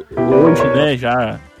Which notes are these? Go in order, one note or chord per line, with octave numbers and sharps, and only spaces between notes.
B2 E4 G4
B4 D5
A#4 C#5
A#4 C#5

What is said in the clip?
hoje, né, já,